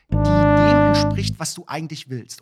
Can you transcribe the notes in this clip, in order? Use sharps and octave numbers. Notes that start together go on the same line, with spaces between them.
G#1 D4